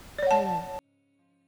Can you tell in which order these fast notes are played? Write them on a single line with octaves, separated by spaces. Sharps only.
D5 C#5 F#5 A5